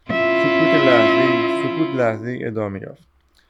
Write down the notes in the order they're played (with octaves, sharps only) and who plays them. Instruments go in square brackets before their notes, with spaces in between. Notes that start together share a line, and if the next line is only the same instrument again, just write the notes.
[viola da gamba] C#4 E4 F4 [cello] E5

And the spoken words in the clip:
سکوت لحظه ای سکوت لحظه ای ادامه یافت.